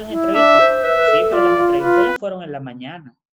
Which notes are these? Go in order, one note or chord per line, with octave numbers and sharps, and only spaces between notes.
E4
D4 E5
C5
B4 E5
B4
A4
F4 D5
F4
F4 B4